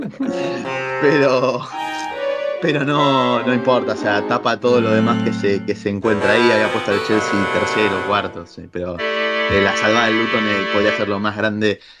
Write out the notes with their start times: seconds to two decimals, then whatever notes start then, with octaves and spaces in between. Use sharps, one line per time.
0.21 F3 F#3 C#4
0.65 C3 G#4
1.72 D#4 G5 G#5 A#5
2.14 B4 C#5 D5
2.57 F#4
2.94 C#5 E5 A#5 C6
3.39 A#3 C4 C#4 G4 C5
3.95 G#3 C4 D4 D#4 F#4 G#4
4.63 A2 F#3 C4 A4 F5 F#6
6.03 E2
6.20 B2
6.64 D#3 F3 B3 C4
6.90 D#2 C#3 B3 F#4 G4 A4
7.10 A2 C3 F#3 A#3 D4 D#4
8.98 A3 E4 G4 A4 D5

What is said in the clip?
Pero. Pero no, no importa, o sea, tapa todo lo demás que se, que se encuentra ahí. Había puesto al Chelsea tercero, cuarto, sí, pero eh, la salvada del Luton podría ser lo más grande